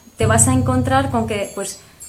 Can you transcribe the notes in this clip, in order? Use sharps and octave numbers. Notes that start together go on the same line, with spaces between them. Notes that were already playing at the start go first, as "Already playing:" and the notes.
E1 G2 C3 A3